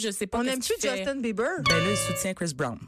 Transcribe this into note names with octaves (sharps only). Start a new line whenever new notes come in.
A1 A#2 D#3 C#5 D5 C#6 F#6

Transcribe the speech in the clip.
je sais pas. On n'aime plus. Justin Bieber? Ben là, il soutient Chris Brown.